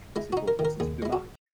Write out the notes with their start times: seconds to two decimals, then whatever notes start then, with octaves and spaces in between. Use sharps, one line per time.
0.16 G#3 E4
0.33 F#4
0.37 D#4
0.48 A#4
0.59 D#3
0.65 A#4
0.80 D#2 G#4
1.02 G#3 E4
1.13 F#4